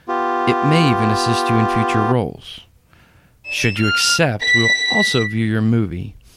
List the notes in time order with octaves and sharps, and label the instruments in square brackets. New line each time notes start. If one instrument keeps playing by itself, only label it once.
[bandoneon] B3 F4 G4
[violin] E7
F6
[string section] B6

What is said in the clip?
It may even assist you in future roles. Should you accept, we will also view your movie,